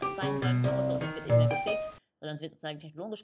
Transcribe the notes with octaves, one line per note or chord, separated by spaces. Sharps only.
G4
C#3
B2
C2
D#3
A#2
G5
D#5